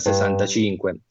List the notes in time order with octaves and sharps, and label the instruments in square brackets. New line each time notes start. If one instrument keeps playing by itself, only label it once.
[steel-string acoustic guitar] G2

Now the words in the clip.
65,